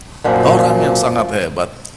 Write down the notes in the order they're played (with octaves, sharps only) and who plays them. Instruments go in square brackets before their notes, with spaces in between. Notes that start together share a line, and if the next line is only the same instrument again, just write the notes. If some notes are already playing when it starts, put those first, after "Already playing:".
[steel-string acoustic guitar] F#2 A#2 F3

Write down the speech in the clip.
Orang yang sangat hebat.